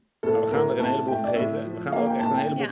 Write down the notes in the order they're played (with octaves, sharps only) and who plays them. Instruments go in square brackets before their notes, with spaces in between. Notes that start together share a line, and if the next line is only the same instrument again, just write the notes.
[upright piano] A2 A4
A2 A#4
A2 A5
A3 G5
D5
A2 E5
F3
A#3 F5
G5
A2 A5
G5